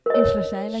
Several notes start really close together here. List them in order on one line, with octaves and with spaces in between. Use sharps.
A#4 D#5 C#5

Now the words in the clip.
עם שלושה ילדים.